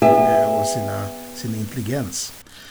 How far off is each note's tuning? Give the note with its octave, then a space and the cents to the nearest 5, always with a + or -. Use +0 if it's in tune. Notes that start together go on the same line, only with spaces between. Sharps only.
B3 +0 G#4 -45 E5 +0